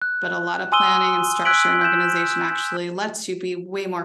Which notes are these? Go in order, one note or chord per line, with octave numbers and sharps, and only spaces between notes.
F#6
G#5 C6 D#6 E6 D#7 G7
E6 F#6 G#6 B6 D7 F#7
G6 E7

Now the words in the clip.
but a lot of planning and structure and organization actually lets you be way more